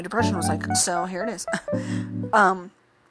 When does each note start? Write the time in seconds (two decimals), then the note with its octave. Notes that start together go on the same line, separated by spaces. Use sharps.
0.19 G2 F#3 A3 D4 A5
0.36 F#5
0.45 G5
0.70 F#5
0.96 F#5
1.21 E5
1.48 E5
1.68 D5
1.73 A2 F#3 B3 D4 C5
2.23 B4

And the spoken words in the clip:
depression was like, so here it is. um,